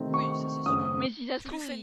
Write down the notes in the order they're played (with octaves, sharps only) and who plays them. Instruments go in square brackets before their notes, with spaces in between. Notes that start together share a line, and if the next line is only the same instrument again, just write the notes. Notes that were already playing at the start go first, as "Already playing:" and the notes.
Already playing: [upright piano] C3 D#3 A3 C4
C#6
F#2 C#3 A3 C4 D#6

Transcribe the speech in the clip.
Oui, ça c'est sûr. mais si ça se trouve, il...